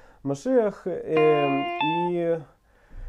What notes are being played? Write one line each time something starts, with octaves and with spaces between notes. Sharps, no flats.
F4
A5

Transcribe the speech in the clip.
Машиах, э, и